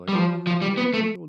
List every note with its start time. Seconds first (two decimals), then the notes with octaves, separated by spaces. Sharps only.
0.09 G3
0.15 F3
0.47 F3
0.62 G3
0.78 B3
0.94 A3